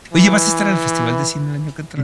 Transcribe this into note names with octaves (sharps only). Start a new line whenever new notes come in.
E3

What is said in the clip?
Oye, ¿vas a estar en el festival de cine el año que entra?